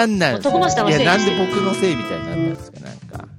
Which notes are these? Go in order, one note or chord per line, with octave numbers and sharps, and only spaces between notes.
D#3 A3 C#5 F#5
G#2 A#3 B5
B2 E4 G5 C6 G6
C3 A3 A#3 D#6
C#3 E3